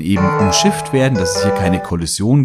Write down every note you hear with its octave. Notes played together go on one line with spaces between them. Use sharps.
D3 D#3
E5 G#5
B4
G3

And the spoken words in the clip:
eben umschifft werden, dass es hier keine Kollision